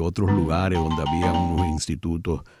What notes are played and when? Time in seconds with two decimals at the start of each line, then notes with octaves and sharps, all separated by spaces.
0.28 D3 A3 C4
0.75 G5 A#5
0.91 A5 C6
1.06 G5 A#5
1.22 E3 A#3 D4 G5 A#5
1.34 G5 A#5
1.58 G5 A#5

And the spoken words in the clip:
otros lugares donde había unos institutos